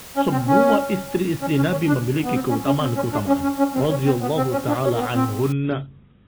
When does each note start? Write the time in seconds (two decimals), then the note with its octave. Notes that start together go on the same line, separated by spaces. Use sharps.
0.16 C#4
0.32 C4
0.48 C#4
1.41 C#4
1.56 C#4
1.72 C#4
1.88 D4
2.24 B3
2.34 C4
2.50 C#4
2.66 C#4
2.81 C4
2.96 C#4
3.13 D4
3.28 C#4
3.43 C#4
3.59 C#4
3.75 C4
3.90 C#4
4.06 C4
4.22 B3
4.37 C4
4.52 C#4
4.68 D4
4.84 C#4
4.94 A#3
4.99 B3
5.15 C4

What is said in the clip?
semua istri-istri Nabi memiliki keutamaan-keutamaan. Radiyallahu ta'ala anhunna.